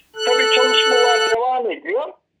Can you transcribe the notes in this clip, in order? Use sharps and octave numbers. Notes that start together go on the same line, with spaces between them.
A4 F#6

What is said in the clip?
tabii çalışmalar devam ediyor.